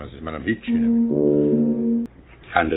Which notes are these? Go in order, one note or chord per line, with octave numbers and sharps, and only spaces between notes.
A#3
D2
A#3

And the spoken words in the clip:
از منم هیچی نمی‌دونم. خنده